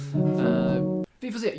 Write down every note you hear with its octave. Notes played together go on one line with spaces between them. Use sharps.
D#3 F#3
A#3 F#4 A#4 C#5
D#3